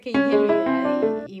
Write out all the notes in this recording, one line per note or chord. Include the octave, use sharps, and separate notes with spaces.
C#4
G#3
E4
C4
D4
A3